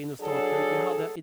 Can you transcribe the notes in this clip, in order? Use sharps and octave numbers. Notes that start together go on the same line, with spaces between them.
F#3 D4 G#4 A4